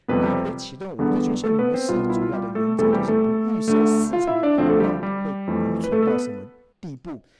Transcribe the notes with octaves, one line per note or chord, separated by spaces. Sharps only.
F2 C3 G3 B3 B4
G3 G4
E2 D3 G3 B3
A3 A4
B3 B4
C4 C5
C2 B2 G3 B3 F4
E4
F4
G3 G4
A3 A4
E2 C3 E3 G3 A3 A4
G3 G4
A3 A4
D2 D3 A3
F4 F5
E4 E5
D4 D5
D2 D3 F3 C4 C5
A3 A4
G3 G4
G3 G4
F2 E3 A3
B4
A3 A4
A4
B3 B4